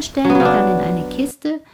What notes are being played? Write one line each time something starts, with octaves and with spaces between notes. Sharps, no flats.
F#3
B3
F#3
C#3
D4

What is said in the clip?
stellen wir dann in eine Kiste,